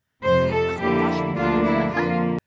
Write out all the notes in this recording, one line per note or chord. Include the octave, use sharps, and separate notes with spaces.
F2 C3 F3 C5
A4
F2 D3 G3 A#3 E4 G4
D2 D3 F3 A#3 D4 F4
E4
F2 D3 F3 A#3 F4